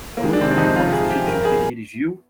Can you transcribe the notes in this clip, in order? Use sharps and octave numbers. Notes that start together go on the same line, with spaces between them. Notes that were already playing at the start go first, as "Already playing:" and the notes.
A#3
D#3 G#3
D4
C3 C4
D4
F2 D#4
C3 F4
F2 G#4
F2 G4
G2 A#4
G3 G#4